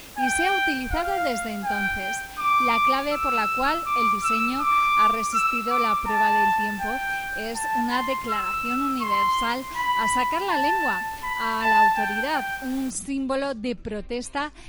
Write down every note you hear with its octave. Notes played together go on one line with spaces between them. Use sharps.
G5
F5
G5
D6
E6
D6
E6
D6
E6
D6
A5
G5
A5
C6
E6
C6
B5
A5
B5
A5
G5
G5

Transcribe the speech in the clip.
y se ha utilizado desde entonces. La clave por la cual el diseño ha resistido la prueba del tiempo es una declaración universal a sacar la lengua a la autoridad, un símbolo de protesta